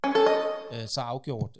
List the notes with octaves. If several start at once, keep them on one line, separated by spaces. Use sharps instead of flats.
C#4
A4
D#5